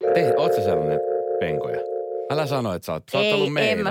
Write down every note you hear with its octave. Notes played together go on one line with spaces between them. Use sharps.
F#4 A4 A#4 C5 D5 F5